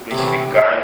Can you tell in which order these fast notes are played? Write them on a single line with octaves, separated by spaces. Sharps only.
C3 A2 E3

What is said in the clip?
príncipe cai